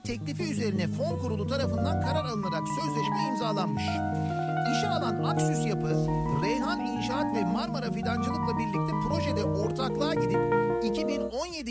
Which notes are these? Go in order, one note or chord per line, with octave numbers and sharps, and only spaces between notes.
G#2
D#3
G#3
G#2
G#2
D#3
F#2 B4
D#3
A#3
F#2 D5
F#2 F5
F#5
D#3 A#5
D3 D6
G#3
B5
D#4
D3 B5
D3
B5
G#3 A#5
G#5
D#4 A#5
D#3
G#3
F#2 F#5
F5
D#4 F#5
D#3
F4 F5
F#5
D#3 F5
F#5
A#3 F5
F#5
G#2 F5
F4
D#3
G#5
D#3 F#5
A#3
F4
D#3
D#3 A#5
A#3 B5
D4 A#5
G#3 G#5
B3 F#5
A#2 G#5
D4 A#5
G#5
G#3 F5
A#3
D#3
F#3
F#2 F#5
A#3 D6
B5
D#3 A#5
D#4 A#5
D#3 D6
G#3 B5
F#2 D5
D#4
A#4
D#3
F4 G#4
G#3
A#4
D4
B2 A#4
F4 A#4
G#3 A#4
F4
G#3
D#5
B3
D5